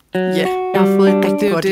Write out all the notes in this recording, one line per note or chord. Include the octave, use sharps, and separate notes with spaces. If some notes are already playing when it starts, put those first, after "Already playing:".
F#3
F#4
G3
D4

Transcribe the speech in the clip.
Ja. Jeg har fået et rigtig godt det.